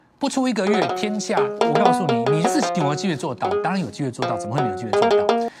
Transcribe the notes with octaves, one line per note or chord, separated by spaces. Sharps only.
G#3
F#3
F3
F#3
G#3
A#3
A#3
B3
A#3
G#3
F#3
F3
F#3
F#3
G#3
F3
F#3
G#3
A#3
G#3
A#3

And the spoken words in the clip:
不出一个月，天下我告诉你，你的事情我有机会做到，当然有机会做到，怎么会没有机会做到？